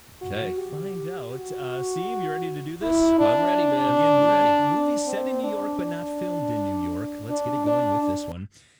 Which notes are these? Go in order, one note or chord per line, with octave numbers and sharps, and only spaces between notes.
F#4
G4
F#4
E4
D4
C4
D4
D4
D4
D4